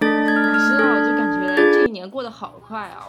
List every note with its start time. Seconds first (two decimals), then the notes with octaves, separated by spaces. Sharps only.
0.01 A3 D4 A4 A6
0.28 G#6
0.36 F6
0.44 G#6
0.54 F6
0.79 D4 A4 G#6
1.48 G#6
1.57 D4 F4 G#4 A6